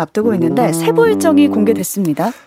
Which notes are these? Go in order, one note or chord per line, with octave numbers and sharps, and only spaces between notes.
G2
A#2
B2
C#3
E3
E3
F#2
G2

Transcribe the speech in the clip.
앞두고 있는데 세부 일정이 공개됐습니다.